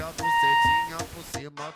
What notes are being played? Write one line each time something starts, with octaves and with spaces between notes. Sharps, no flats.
A#5